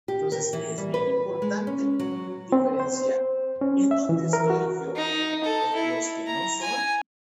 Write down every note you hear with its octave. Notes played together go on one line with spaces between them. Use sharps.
G4
A#4
E3
G3
B4
G#3
C#4
F#3
C4
C5
C#4
E5
E3
A#4
F#4
D#4
A4
E4
A#5
G#5